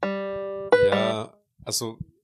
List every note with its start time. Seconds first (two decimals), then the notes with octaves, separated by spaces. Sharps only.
0.03 G3
0.72 B4
0.92 G3